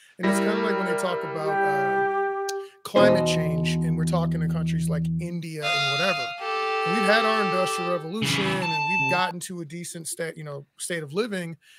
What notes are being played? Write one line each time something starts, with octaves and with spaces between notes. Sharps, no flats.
G3 E4 A#4 A#6
G4
E2 B2 D#4 C5
F5 D#6
G4 A4
C#3 E3
A5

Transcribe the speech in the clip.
And it's kind of like when they talk about um, climate change, and we're talking to countries like India and whatever. And we've had our industrial revolution, and we've Mhm. gotten to a decent state, you know, state of living.